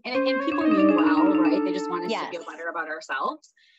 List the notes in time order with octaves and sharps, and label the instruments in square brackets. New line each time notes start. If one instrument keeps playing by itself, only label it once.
[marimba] C#4 [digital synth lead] C5
[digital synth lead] C5
C#5
[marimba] D4 [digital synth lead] C#5
[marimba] D#4 [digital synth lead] D#5
[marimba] D4
[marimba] D#4 [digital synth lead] D5
[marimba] D4 [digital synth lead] G#4
[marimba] D#4
[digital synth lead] A#4
[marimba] D4
[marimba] D#4 [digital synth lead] A#4
[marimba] D4 [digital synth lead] A4
[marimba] D#4
D4